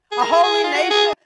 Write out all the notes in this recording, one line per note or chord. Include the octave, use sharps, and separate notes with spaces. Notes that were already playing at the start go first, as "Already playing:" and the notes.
G#4
A#4
G#4
G#4
F4
F#4
G#4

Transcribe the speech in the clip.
a holy nation?